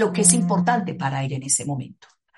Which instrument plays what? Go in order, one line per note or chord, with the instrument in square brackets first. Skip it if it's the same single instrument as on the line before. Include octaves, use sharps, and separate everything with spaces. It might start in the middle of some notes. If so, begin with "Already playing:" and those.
[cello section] F3